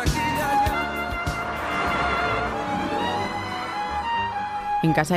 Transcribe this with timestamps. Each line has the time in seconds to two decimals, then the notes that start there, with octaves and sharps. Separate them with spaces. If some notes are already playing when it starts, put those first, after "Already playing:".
0.14 A#5
0.44 G#5
0.75 F5
1.64 F5
2.55 G#5
3.44 F#5
3.74 G#5
4.04 A#5
4.34 G#5
4.64 G#5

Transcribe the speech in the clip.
aquí y de allá. En casa